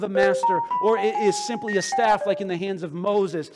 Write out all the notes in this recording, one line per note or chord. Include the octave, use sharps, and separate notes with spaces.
C5
A#5
B5
G5
G#5
A#6
G5
D5